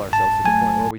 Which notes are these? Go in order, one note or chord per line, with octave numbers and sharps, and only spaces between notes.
G#2 A5
F#3 A3 G#5